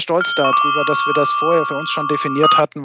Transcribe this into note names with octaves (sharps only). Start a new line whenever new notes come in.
F6
C#6
D6
D#6